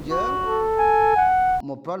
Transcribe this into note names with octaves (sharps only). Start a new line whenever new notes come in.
F#4
A4
G#5
F#5